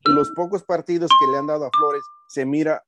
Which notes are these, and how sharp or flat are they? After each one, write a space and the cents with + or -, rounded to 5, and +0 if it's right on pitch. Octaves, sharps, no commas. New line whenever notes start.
E6 +35
C6 +25
D6 +25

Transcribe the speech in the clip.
los pocos partidos que le han dado a Flores se mira